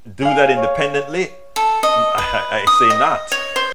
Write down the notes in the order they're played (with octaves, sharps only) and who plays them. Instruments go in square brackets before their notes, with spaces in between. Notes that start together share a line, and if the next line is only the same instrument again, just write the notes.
[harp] G#4 F5
[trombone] C#5
[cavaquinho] A4
D#5
B4
D#6
D#5
C#5
C5